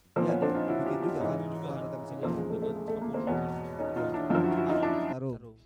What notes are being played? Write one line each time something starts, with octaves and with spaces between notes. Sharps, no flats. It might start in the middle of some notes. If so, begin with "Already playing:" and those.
A#2 F3 A#3 C4
B3 C#4
C4 D4
D#4 F4
E4 F#4
F4 G4
F4 G4
G#2 E3 C#4 D#4
E2 C#3 F3 A#3 C4
G#3
A3
A3
G#3
A3
G#3 A#3
A#3 C4
E2 B2 B3 C#4
C#4 D#4
D#4 F4
D4 E4
F#2 D3 F3 D#4 F4
E4 F#4
F4
E4 F#4
D#4 F4
D4 E4